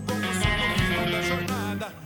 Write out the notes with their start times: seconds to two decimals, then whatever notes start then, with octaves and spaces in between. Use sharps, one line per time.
0.24 F#3
0.41 G#3
0.58 G#3
0.67 F3
0.75 F#3
0.91 F3
1.07 F3
1.24 F3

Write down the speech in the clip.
gongo só no final da jornada.